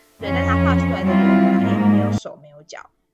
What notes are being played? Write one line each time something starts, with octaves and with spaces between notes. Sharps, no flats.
F2 C#4 C#5
F#3 G3 C4 E4 F4
G#2 A#3